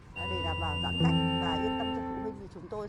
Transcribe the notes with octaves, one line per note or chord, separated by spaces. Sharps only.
F2 B4 F7
E3 C4 A4